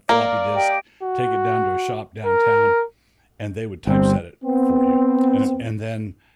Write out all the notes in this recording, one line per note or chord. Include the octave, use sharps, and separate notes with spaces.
A#3 A#4 D5
G4 D#5 G5
F#4
A#4
G1 G3 C4
B3 C4